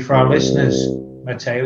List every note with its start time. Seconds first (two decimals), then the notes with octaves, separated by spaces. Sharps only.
0.11 C2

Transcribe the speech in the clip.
for our listeners, Matteo,